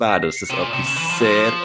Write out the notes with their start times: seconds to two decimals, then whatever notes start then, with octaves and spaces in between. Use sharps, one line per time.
0.09 A#6
0.23 C7
0.36 C#7
0.50 C3 E7
0.61 A#2
0.74 C3
0.86 C#3
0.97 E3
1.10 F3
1.22 F3 E7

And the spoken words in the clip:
werden, dass das etwas sehr